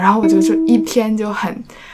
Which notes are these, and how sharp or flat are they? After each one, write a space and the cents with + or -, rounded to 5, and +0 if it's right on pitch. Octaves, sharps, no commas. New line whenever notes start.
E4 -35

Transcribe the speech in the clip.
然后我就就一天就很